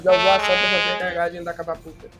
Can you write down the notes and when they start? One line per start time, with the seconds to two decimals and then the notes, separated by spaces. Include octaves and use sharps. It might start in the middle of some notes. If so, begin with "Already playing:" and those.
0.09 A3
0.39 G#3